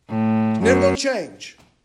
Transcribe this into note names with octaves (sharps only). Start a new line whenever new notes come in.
A2
F#2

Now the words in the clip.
It's never going to change.